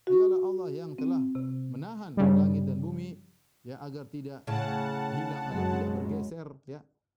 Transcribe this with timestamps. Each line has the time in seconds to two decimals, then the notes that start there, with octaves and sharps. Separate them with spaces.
0.07 F#4
0.98 C4
1.35 C3
2.17 G2 C#3 G3
4.47 A2 C#3 F#5 A5
5.48 F#2 F#3 G#3